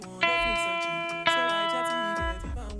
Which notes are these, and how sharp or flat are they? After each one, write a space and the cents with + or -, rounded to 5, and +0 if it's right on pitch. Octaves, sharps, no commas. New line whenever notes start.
E4 +45
E4 +15